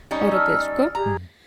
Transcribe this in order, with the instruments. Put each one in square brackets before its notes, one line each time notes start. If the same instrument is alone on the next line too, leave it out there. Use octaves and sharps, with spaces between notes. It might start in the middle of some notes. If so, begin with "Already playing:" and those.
[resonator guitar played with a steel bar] G3 C#4 D#4
[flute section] A5 E6 F6
D5
[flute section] G4 G#4 [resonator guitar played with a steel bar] A#5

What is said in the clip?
áreitið, sko. Mm.